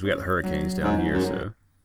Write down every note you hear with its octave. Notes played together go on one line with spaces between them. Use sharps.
C#4
F#3
G#2 C#4
F#2
F#3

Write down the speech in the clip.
We got the hurricanes down here, so